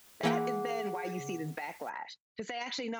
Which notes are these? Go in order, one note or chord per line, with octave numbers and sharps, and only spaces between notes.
E3 A#3 G#4 F#5 G5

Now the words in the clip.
That is then why you see this backlash to say, actually, no.